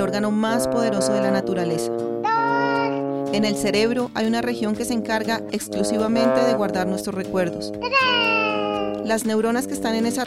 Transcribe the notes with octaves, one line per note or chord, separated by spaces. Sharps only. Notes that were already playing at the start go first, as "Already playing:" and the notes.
Already playing: C3
C3
C3
A#2
C#3
A#2
G#2
G#2
C3
G#2
G#2
G#2
G2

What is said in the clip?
órgano más poderoso de la naturaleza. En el cerebro hay una región que se encarga exclusivamente de guardar nuestros recuerdos. Las neuronas que están en esa